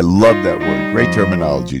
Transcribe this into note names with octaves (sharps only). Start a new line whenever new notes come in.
D#4 F4
G3 D#4
F2 D#5
F3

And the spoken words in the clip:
love that word. Great terminology,